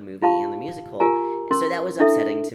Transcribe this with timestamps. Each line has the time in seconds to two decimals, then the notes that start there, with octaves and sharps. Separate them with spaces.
0.22 F4 G4 F5 A5 B5
1.00 F4 G4 A#4 G#5 A#5
1.51 C#4 A#4 C6
1.99 D4 E4 A4 E5